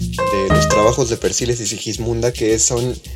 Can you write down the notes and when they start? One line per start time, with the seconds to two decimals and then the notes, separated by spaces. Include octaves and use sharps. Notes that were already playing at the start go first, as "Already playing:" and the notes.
Already playing: C2 A#2 F3
0.18 C5
0.50 D#2 D#3 G#3 D#5
0.70 C5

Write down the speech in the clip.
de los trabajos de Persiles y Sigismunda que son